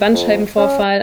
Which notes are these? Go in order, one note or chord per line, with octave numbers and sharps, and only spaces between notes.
F2
C#4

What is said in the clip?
Bandscheibenvorfall.